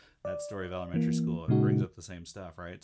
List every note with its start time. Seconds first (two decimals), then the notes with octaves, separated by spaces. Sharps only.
0.25 D5
0.94 E3 A#3
1.48 A#2 C#3 G#3 D#4 F#4